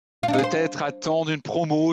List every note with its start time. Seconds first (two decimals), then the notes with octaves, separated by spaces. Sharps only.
0.23 F4
0.28 D4
0.33 D#4
0.38 G#4
0.44 C5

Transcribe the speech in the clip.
Peut-être attendre une promo.